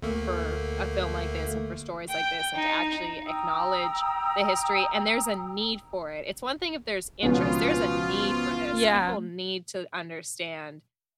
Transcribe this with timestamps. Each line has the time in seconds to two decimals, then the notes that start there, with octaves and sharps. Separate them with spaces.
0.02 D2 A3 A#3
2.09 G5
2.55 D#4
3.25 G5 A#5 D#6 E6
7.23 C#2 B2 F3 B3 C#4 F4